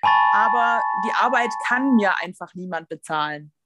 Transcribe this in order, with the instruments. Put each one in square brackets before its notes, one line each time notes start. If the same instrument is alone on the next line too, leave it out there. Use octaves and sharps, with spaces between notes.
[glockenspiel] G#5 A5 B5 C#6 A6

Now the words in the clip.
aber die Arbeit kann mir einfach niemand bezahlen.